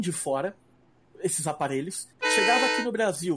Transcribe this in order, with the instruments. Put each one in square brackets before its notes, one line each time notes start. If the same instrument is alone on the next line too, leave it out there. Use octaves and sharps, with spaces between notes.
[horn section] D#4 A4 B4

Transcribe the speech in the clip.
de fora esses aparelhos, chegava aqui no Brasil